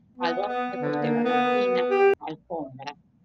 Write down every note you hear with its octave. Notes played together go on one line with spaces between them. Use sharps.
B3
B3
D3
A#3
B3
G4